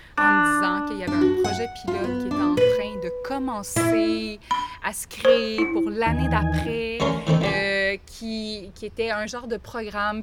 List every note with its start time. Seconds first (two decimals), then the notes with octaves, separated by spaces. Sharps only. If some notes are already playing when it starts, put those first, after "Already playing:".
0.17 D4
1.07 D4
1.21 F#4
1.44 F#5
1.88 F4
2.04 B3
2.31 D4
2.57 B4
3.76 E4
4.51 B5
5.25 C5
5.58 E4
6.06 D#2 D#3 E3 D#4 G#5
7.00 D2 D3 A3 C#4 A#4 C6
7.27 A2 D#3 C4 D#4
7.41 C#2 G4 G#5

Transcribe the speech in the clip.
en me disant qu'il y avait un projet pilote qui était en train de commencer à se créer pour l'année d'après, euh, qui, qui, était un genre de programme.